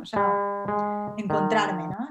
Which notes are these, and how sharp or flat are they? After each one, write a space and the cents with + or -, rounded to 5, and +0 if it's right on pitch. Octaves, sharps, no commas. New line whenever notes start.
G3 +45
G#3 -5
D#3 -25